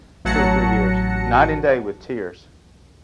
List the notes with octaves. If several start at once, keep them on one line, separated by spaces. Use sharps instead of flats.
A1 F#3 F#5 A5 A#6 C#7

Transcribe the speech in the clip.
two or three years, night and day with tears.